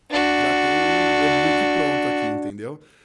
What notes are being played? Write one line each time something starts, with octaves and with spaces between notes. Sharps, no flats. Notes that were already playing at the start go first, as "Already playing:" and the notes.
D4 F#4